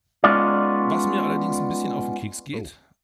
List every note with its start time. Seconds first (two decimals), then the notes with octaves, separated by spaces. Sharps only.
0.24 G#3 B3 C#4 D#4 F4 D5